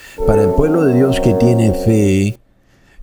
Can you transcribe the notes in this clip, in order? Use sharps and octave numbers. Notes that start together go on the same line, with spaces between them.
F#2 F#3 C4 A4
A#4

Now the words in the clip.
para el pueblo de Dios que tiene fe,